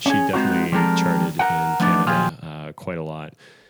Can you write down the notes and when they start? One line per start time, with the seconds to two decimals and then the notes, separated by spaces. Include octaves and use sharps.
0.06 C#4 G#4
0.33 G#3 B3 C4 D#4 F4 F#4
0.72 F3 G3 G#3 C4 A4 A#4
1.39 A#4 F#5
1.80 F3 A3 B3 D4 D#4 D5
2.07 A#2 F3 F#3 F4 G4 G#4